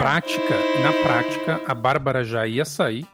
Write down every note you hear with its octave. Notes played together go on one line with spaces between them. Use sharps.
D#4 E4 C5